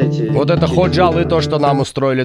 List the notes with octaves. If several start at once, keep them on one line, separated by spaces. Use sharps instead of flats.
D3 E3
D3
E2
E2 D3
D3
D3
D3